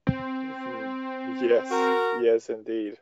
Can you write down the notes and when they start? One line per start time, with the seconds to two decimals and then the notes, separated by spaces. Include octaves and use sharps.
0.07 C4
1.71 F#4 A#4